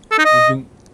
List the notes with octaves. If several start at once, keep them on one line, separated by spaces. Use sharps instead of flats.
A4
D#4
D#5